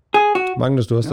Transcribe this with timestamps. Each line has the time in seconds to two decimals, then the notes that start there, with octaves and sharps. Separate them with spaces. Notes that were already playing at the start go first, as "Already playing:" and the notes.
0.14 G#4
0.35 F#4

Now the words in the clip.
Magnus, du hast ja.